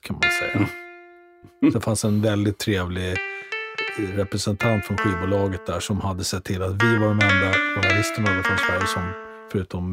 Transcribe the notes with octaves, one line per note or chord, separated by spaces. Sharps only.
F4
G4
A4
A4
G4
F4
A3
A#3
D4
C#4
D4
F4
E4
C#4
A#3
C#4
A#3
A3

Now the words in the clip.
kan man säga. Mm. Det fanns en väldigt trevlig eh, representant från skivbolaget där som hade sett till att vi var de enda journalisterna då från Sverige som, förutom